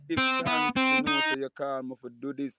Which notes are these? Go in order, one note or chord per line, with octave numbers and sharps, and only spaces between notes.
C4
B3
C4
D#4